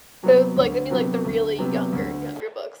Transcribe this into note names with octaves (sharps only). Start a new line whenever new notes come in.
C3 F#3 B3
D2
C3 F#3 B3
D2
C3 F#3 B3
D2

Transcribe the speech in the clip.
those like I mean like the really younger younger books.